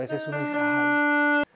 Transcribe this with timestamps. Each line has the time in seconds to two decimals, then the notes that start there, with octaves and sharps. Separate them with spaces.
0.09 D#4
0.32 D4
0.54 D4